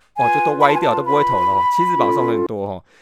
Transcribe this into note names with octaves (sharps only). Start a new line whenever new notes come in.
F4 B4 G#5
B5
A5
G#5
A5
B5
C#4 F4 A4